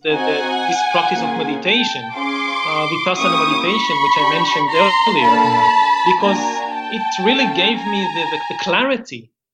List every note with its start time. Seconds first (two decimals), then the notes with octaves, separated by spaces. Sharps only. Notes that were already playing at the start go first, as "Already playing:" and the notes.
0.10 C4 D#4 F#4 F#5 G#5
1.12 A#3 C#4 F4 G#4
1.63 G5 A5
2.14 C#4 F4 G#4 C6 D6
3.15 A#3 C#4 E4 G4 C#6 D#6
3.66 B5 C#6
4.17 D4 G4
4.68 A#5 C6
5.19 A#3 D4 F4 A4 A5 B5
6.20 A#3 D4 F#4 G#5 A#5
6.71 G5 A5
7.22 C#4 F4 A4
7.74 G#5 A#5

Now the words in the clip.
the, the, this practice of meditation, uh, vipassana meditation, which I mentioned earlier, mm-hmm. because it really gave me the, the, the clarity